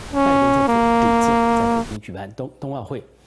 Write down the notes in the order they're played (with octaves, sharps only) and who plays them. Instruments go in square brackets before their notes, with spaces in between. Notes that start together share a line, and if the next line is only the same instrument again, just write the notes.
[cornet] C#4
A#3